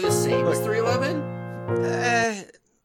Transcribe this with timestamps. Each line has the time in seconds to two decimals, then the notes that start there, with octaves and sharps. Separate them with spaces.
0.03 A#2 F3 G#4
0.32 C5
0.86 A#2 F3 C5
1.68 A#2 F3 A#4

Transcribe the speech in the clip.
the same as 311? eh,